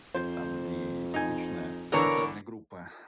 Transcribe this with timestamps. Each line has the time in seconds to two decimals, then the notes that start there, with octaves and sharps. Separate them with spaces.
0.14 F2 C5
1.14 D#4 G#5
1.92 D3 E3 B3 A#4 C#5